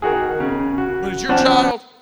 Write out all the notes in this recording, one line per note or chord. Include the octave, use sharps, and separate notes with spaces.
D#3 F#4 G#4
C#3
F#4
F3 C4 C#4 D5 F#5 A5